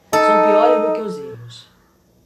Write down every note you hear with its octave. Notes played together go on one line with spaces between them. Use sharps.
D#4 A4